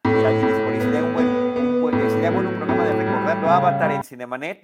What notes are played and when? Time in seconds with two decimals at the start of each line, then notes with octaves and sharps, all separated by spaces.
0.05 A2
0.43 A2
0.80 B3
1.18 B3
1.56 B3
1.93 A2
2.31 F#3
2.69 A2
3.06 G3
3.45 C#3
3.82 G3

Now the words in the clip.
Mira, alguien dice por ahí, sería un buen, un eh, sería bueno un programa de recordando Avatar en Cinemanet.